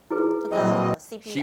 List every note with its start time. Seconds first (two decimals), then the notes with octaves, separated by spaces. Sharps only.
0.11 E4 G#4 B4
0.51 A#2 E3 F#3 G3 C4 D#5